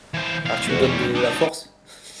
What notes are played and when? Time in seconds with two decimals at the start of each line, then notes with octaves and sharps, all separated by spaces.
0.14 E3 C5
0.45 E2 F5
0.67 A3 F#4
0.82 G3 C#4
1.15 D4 D#4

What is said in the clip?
Alors tu me donnes lui- de la force